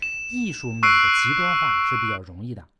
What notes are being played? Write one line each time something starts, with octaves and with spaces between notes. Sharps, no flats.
E7
C#6 E6 F#6 C7 D7
C7